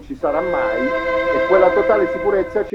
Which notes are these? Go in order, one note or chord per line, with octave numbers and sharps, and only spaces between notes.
E4 C5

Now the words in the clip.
ci sarà mai e quella totale sicurezza ci